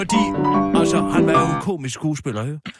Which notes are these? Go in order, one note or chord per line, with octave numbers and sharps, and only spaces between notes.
A#5
G2 B5
D3 F#3
B5
G2 C#6
E3 G3
G2
E3 G3
C#2 D6